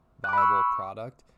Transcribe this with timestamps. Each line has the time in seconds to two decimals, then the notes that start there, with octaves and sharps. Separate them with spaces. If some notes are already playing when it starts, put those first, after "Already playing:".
0.24 F#6
0.29 D6
0.33 B5
0.38 E6
0.42 C#6